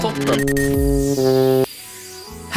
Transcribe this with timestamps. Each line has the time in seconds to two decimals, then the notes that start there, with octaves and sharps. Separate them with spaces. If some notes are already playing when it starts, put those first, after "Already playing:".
0.13 C#3
1.17 C3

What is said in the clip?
Toppen.